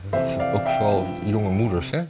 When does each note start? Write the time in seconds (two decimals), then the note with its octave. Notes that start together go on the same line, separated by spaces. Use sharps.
0.13 F2 C3 E3 C5 E5
0.39 D5 F5
0.66 E5 G5
0.92 G2 F3
1.75 C3